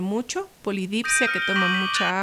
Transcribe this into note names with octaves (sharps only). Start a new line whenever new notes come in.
D#6 G6 A#6 D7 D#7
F6 A#6 C#7
G7
C#6 D6 A#6 B6 D#7 F#7
B6
F#6 A6 D#7 F7 F#7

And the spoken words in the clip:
mucho polidipsia, que toman mucha